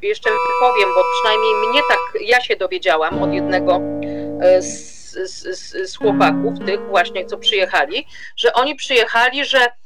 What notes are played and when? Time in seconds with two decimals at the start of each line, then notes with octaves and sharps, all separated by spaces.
0.25 B4 D6 E6
3.12 G#2 D#3 A#3 D4
6.01 F2 C#3 C#4
6.61 G#3 A#3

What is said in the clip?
jeszcze powiem, bo przynajmniej mnie tak, ja się dowiedziałam od jednego e, z z, z, z chłopaków, tych właśnie, co przyjechali, że oni przyjechali, że